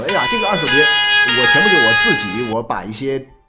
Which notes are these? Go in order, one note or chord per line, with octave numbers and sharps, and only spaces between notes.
B4
G#4
A#4
G#4